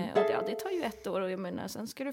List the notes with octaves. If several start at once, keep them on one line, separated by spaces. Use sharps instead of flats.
G#4 A4 E5 F5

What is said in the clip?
Eh, och det, ja, det tar ju ett år och jag menar sen ska du